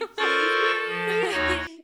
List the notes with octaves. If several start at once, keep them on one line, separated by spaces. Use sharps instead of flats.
F4 A4 A#4 C5 D5 C#6
F3
D#2 D#4 F#4 C#5 A#6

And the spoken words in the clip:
güey.